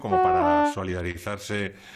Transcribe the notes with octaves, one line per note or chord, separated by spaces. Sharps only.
F#4
D4